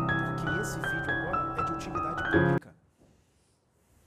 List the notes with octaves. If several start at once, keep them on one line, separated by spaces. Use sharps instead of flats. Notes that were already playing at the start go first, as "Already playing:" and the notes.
Already playing: C3 E3 G3 D#6 E6
G#6
F#6
G6
G#6
E6
E6
D#6
F#6
G6
C#3 F3 G#6